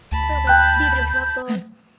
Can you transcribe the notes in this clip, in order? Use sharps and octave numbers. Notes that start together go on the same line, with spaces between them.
D2 A5 B5
G5 F#6 G6